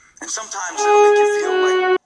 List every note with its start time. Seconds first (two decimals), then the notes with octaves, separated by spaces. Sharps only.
0.78 G#4
1.45 F#4